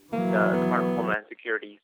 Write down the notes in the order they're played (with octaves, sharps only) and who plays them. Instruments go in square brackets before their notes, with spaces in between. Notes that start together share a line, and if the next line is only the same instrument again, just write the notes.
[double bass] E3 F#3 [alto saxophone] A#3
[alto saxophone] B3